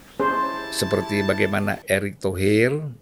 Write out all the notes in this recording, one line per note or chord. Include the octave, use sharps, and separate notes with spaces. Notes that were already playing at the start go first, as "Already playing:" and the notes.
C#4 E4 G4 G#4 C5 A5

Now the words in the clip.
seperti bagaimana Erick Thohir,